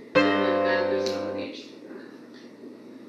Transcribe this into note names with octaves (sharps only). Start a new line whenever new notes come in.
G2 C5